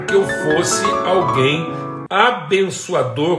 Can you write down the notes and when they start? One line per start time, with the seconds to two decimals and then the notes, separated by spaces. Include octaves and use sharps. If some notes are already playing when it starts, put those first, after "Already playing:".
Already playing: D2
0.08 A3 F#6
0.23 C#4
0.29 A6
0.40 F#3
0.50 G#6
0.55 A2
0.71 A3 E6
0.85 C#6
0.88 C#4
0.93 D6
1.04 F#3
1.14 C#6
1.19 A2 B5
1.28 C#6
1.36 E3 D6
1.53 B3
1.68 C#3